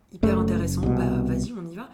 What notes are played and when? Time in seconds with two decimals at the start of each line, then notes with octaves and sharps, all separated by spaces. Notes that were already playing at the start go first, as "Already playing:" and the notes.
0.23 F#1 F#2 A3
0.83 C2 B2